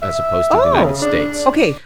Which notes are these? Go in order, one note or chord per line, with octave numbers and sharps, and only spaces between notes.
E5
C#3
D4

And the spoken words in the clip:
as opposed to Oh, the United States. okay.